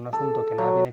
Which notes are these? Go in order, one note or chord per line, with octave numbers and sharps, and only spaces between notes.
A4
F#3